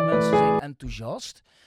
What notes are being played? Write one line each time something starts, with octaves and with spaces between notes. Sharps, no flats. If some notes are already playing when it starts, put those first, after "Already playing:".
Already playing: E3 D5
A3 B4
G#4